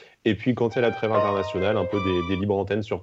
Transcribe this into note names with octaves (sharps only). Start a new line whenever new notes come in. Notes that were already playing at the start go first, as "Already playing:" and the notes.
G5
B4 D#5 A#5 C6 D#6
C5
B5 D6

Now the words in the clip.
Et puis, quand il y a la trêve internationale, un peu des, libres antennes sur